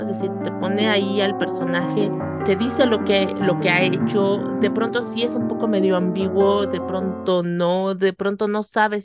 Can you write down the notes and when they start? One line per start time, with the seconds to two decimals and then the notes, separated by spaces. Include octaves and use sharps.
0.01 A2
0.20 G3
0.41 D4
0.61 A2
0.81 F#3
1.01 C4
1.21 F#4
1.41 F#3
1.61 C4
1.80 D#3
2.01 F#3
2.20 F#2
2.40 G4
2.60 A#3
2.81 D4
3.00 G3
3.21 D4
3.41 D#3
3.60 A3
3.80 C3
4.00 A#2
4.21 G3
4.40 C4
4.60 A#2
4.81 G4
5.00 A3
5.21 D#4
5.40 A#2
5.60 D#4
5.80 F#3
6.01 A3
6.20 F#2
6.40 C5
6.60 C4
6.80 F#4
7.01 A3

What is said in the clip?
Es decir, te pone ahí al personaje, te dice lo que, lo que ha hecho, de pronto sí es un poco medio ambiguo, de pronto no, de pronto no sabes